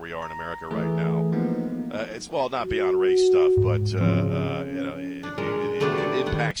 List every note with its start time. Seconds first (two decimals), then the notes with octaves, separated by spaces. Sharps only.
0.22 A#5
0.71 E3 A3 G#4
1.32 F3 A#3 B3 D#4
2.58 F#4
3.57 G#2
4.01 C#3 F3 C4
4.70 C#4
5.23 D4
5.38 A#2 G#3 A#4
5.80 F#3 A3 B3 D4 G4 A4
5.98 E4 D5
6.26 D#3 B3 F#5